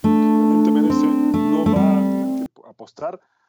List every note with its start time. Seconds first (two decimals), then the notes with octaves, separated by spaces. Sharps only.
0.04 A3 D4
0.90 C4
1.34 A3
1.66 A3
1.76 G3 C4